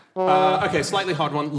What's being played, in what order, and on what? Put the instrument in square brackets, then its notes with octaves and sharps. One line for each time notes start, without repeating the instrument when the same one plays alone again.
[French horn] F#3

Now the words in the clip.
Uh, okay, slightly hard one.